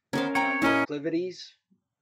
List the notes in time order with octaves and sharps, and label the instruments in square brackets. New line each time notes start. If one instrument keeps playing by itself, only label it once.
[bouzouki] D#3 B3 C5 [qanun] C#4 A#4 F5
[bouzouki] C4 G5 A#5 [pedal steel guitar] C#5
[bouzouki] A#2 A#4 [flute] C#4 [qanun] E4 D#5